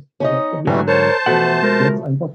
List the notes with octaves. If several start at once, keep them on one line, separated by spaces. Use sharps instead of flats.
C#4 D#4 D#5
G#2 D3 E3 F#3 G3 A3 G#5
A#4 C5 C#5 A5
B2 E3 F3 A3 E5 F#5
G#3 A#4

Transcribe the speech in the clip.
ich gesagt habe, ja, jetzt einfach